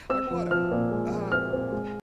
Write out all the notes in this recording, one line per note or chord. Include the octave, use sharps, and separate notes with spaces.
C4 E6
F3
F3 F6
A#2
G#3
F3
C4 F6
C4
G#3